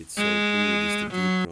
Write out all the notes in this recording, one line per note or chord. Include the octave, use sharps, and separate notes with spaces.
G#3
F#3